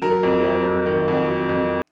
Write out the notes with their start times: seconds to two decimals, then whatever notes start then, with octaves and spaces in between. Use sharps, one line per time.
0.02 F#3 A#4
0.23 F2
0.44 F#3
0.66 F2
0.86 D#3
1.08 F2
1.28 F#3
1.49 F2